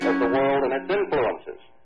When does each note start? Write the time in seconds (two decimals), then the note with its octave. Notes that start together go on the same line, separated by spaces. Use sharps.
0.01 F#3 C#4 E4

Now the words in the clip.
of the world and its influences.